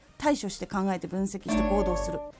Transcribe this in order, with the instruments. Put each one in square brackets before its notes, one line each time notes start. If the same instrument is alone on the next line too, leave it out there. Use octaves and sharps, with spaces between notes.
[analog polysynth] G1 C#5 [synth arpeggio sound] A3 D#4 [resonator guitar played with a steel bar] D4